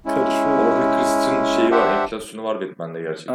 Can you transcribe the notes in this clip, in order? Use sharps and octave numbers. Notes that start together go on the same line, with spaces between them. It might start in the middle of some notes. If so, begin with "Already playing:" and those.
G#3 C#4 E4
D4 G4 C5 E5 F#5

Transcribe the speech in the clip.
karışıyordum. Orada bir Christian şeyi var, enflasyonu var Batman'de gerçekten.